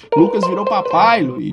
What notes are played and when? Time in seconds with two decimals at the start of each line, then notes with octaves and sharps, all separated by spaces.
0.12 A#4
0.18 B4
0.43 C5
0.67 C5
0.85 B4
0.91 C5